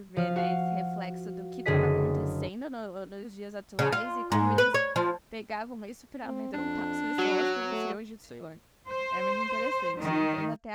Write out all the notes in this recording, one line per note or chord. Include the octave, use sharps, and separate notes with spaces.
F3 F5
F#4 F5
F#1 D3 G#4 D#5 B6
C#3
F4
G#2
B4
C#5
F3
C4
F2 D4
F#3 F#4
A3
C5
D#3